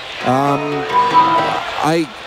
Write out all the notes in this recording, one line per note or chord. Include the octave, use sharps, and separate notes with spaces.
F#3 G#3 B3 F#4
C#3 A3 D#5 A#5
F#4
B2 F3 G3 A#4
A2 D#3 E3 G#3 C4 E4
D#3 E5 G5